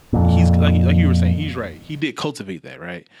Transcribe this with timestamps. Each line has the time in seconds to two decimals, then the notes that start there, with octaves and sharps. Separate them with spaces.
0.13 F2 A#2